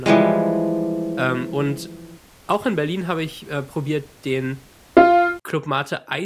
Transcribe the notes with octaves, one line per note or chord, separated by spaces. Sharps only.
E3 F3 G3 G#3
F4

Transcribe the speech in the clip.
Namen. Ähm, und auch in Berlin habe ich äh, probiert den Club Mate